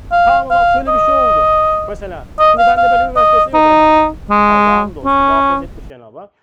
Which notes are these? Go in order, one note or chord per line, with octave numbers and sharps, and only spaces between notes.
F5
F5
D#5
D#5
F5
F5
D#5
D#4
G#3
C#4